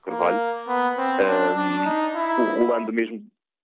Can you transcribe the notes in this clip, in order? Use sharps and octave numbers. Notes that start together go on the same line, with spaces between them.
A#3
B3
C4
D4
D4
D#4
E4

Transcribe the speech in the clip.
Carvalho. Um, o Rolando, mesmo